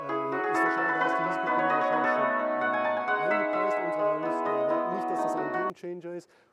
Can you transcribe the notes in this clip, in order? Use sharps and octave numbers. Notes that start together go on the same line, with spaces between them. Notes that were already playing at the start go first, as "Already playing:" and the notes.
Already playing: B4 C#5 E5
E4 G#4
F#3 F#4
G#4
C#4 E4 A4
B4
F#3 A4
B4
C#4 E4 B4
C#5
F#3
B3 D#4 B4
C#5
F#3 D#5
C#5
B3 D#4 B4
A4
A3
D#4
A3 F#5
G#5
D#4 A5
G#5
G#3 F#5
D#4 E5
G#3 E5
D#4
G#3
B3 E4
G#3 D#5
B3 E4
F#3
A3 D#4
F#3 F#4
F#4